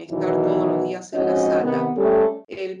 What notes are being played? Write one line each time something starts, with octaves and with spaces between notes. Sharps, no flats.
E2 B2 D#3 E3 F#3 D#4
F2 G#2 C#4 F#4 C#5 D#5
C3 D#3 B3
G3 A3 C#4 G4 A4